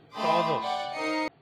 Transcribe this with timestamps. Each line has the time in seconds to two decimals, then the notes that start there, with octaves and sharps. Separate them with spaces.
0.14 A3 D#5 G5 B5 C6 D6
0.61 D5 F#5 G5
0.92 D#4 A#4 C5 D#5 C7 C#7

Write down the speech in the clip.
todos.